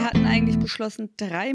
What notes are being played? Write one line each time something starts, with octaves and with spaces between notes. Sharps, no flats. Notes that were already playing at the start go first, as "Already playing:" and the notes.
E1 E2 D#3 A3